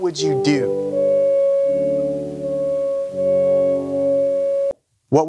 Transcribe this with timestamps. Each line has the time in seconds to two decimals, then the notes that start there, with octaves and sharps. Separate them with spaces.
0.18 G2 D3 G3 G4
0.54 B4
0.91 C#5
1.64 D2 D3 F#3 C#4
2.37 C#5
3.10 F#2 C#3 F#3 C#4 C#5
3.84 C#5